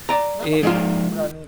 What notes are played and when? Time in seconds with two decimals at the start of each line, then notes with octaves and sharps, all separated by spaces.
0.09 D5 A#5
0.63 F3 G#3 A#3 D#4 F4 D5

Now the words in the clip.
Kenapa Eh, pas waktu itu berani